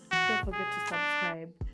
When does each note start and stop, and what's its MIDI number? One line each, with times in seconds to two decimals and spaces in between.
0.11 0.40 66
0.52 0.90 68
0.91 1.30 62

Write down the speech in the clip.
Don't forget to subscribe.